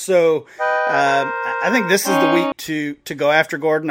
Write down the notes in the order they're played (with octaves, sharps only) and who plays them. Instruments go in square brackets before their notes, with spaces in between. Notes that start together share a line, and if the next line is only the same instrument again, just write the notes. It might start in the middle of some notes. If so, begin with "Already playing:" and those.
[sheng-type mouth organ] B4 D#5 G5
A#4 C5
[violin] C#4 D#4 [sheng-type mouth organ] G5 C6